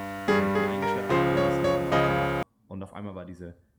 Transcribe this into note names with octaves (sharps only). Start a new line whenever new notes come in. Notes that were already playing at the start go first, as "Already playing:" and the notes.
Already playing: G2
G2 G3 G#4
G#4
A#4
C#2 C#3 F3 C5
C#5
C#5
C#2 C#3 F3 D#5